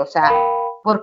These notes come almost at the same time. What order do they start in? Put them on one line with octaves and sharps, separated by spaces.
F5 B5 A#4 G5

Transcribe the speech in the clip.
O sea, ¿por